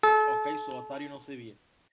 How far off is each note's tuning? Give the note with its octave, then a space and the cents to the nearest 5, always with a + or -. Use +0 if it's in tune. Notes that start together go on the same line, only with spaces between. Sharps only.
A4 -35